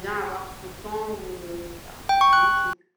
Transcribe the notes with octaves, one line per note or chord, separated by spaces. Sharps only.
G5
C#6
F#6